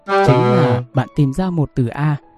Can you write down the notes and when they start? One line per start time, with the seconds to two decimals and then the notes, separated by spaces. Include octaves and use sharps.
0.09 G3
0.26 B2